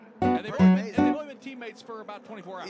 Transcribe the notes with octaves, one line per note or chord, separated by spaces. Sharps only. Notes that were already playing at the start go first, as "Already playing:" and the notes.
B3 D4 F#4
F#3
B3 D4 F#4